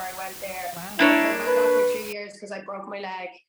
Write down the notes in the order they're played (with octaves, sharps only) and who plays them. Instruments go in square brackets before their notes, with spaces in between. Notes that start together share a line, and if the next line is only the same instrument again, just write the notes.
[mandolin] A#3 D4 C#5 [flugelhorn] E4
[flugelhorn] B4